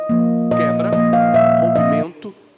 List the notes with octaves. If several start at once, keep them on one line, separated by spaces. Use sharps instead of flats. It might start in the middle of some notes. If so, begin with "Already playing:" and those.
Already playing: D#5
F3 A#3
A#2 D#5
F3 A#3 D#5
F5
A#2 E5
F3 A#3 D#5